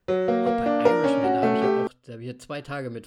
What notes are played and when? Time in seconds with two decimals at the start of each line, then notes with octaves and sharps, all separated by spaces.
0.08 F#3
0.28 A#3
0.46 A#3
0.66 D4
0.85 A#4
1.04 C#4
1.24 F#4
1.43 A3
1.62 G4